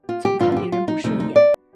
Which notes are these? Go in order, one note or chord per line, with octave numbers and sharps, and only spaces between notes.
F4
G4
G2 D3 F3 F4
F4
G4
F4
D#4
D2 C3 F3 D#4
D#4
D5